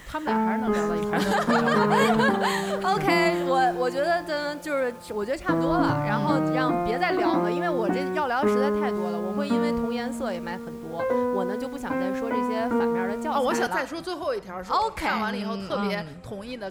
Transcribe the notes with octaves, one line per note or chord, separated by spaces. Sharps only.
A3 A4
G#3 G#4
A#3 A#4
G#3 G#4
A#4
A3 A4
G3 G4
F3 F4
E3 E4
C#4
D3 D4
D#3 D#4
F3 F4
F#4
F4
E4
F3 F4
F#3 F#4
G#3 G#4
A#3 A#4
C5
B3 B4
C4 C5
B3 B4
A#3 A#4
A#3 A#4